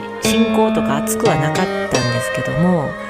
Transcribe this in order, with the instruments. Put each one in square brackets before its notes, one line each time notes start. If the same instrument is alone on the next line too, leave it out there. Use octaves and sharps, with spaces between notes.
[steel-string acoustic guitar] A3
D#3
G3
C5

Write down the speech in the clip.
信仰とか熱くはなかったんですけども